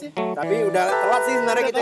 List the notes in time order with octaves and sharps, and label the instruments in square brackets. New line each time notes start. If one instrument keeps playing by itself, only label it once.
[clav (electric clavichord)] F#3 A3
[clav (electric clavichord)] E3 [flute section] D5
[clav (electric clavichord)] G4 A4 [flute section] B4 E5 A#5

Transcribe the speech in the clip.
ya. Tapi udah telat sih sebenarnya kita